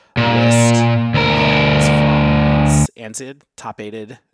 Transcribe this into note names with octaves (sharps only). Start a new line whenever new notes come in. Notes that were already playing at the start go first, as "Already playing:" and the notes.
A#2
D2 A#4